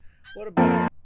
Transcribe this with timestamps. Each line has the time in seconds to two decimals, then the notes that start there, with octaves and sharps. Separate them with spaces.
0.57 F2 F3 A#3